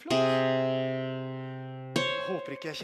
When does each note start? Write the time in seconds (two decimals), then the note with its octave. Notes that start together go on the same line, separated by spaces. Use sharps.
0.10 C3 G#4
1.96 C5 C#5